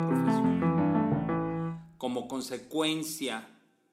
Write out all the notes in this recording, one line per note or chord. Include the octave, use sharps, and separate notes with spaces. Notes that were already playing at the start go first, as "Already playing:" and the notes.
Already playing: E3
C3
A3
F2
E3
G2
A3
A1
E3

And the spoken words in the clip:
profesional. Como consecuencia